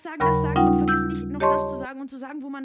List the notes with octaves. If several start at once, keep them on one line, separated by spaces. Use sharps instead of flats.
D#2 C#3 F#3 A#4 B5 C#6
G3 C#4 D#4 F4 F#5 G5
E6 G6
G4 C#5 D#5 A5 C6 C#6